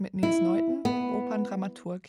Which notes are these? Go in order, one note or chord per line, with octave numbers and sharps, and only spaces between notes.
E4
B3